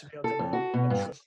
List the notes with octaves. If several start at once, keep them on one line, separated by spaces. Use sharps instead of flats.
A4
F2
F#4
B2
G2